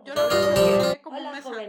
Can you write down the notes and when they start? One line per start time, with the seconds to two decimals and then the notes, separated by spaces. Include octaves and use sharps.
0.16 D4
0.30 G2 F4 D#5 F5
0.43 D#5
0.56 F3 G3 G4 G5 A5
0.80 C4 F4